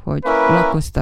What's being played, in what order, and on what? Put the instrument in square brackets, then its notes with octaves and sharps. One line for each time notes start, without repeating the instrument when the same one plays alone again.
[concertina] A#3 C#4 E4 A#4 [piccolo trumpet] B4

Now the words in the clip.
hogy lakozta